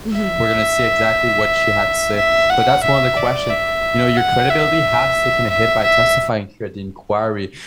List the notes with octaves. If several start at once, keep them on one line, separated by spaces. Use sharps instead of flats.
E5
E5
F#5
E5
D5
E5
F#5
E5
E5
E5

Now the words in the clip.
Mm-hmm. We're going to see exactly what she had to say. But that's one of the questions you know, your credibility has taken a hit by testifying here at the inquiry.